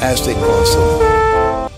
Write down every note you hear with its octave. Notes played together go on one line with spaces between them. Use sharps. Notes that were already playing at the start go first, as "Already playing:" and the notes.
D3 G3 C4
A#4
D#3
A#3
A4
A2 A3 C4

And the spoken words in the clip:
as they cross over.